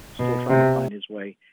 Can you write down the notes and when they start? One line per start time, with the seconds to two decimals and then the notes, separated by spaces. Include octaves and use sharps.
0.19 B2
0.49 C3